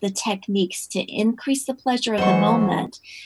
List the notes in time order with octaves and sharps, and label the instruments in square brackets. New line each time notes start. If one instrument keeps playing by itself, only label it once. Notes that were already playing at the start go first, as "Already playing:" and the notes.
[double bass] E3 G#3 [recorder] F#3 [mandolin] C5 C#6 [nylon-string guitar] D#5 F#5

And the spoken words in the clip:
the techniques to increase the pleasure of the moment